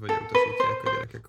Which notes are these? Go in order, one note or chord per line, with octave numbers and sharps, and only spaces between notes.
A4
B4
C5
C5